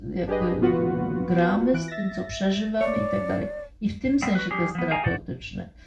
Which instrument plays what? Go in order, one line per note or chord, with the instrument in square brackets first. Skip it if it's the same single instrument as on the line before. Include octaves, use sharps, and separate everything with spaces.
[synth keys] D4 G4 G#4 B4 D#5
B3 F4 F#4 B4 F#5
E3 F#6 D7
E5 A6 A#6
[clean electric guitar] C#5 [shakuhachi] D5
[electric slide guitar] G3 B3 C4
F#4 B4
F3 G3 C#4 G4 G#4
F3 B3
G#4 F5 G5 G#5 A#5
F#4 C5 D5 F#5